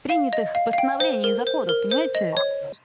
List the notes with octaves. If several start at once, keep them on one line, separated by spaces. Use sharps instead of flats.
F5
D#5
F5
F5
G5
C5
A#4
C5
A#4
C5
D#5
C#5